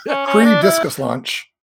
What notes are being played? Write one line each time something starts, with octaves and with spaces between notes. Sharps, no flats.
C#4
C#4
D4
E4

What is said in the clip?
pre discus launch.